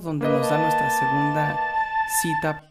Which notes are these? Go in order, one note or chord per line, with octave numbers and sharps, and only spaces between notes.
A#3 B4 D#5
A5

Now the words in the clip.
donde nos da nuestra segunda cita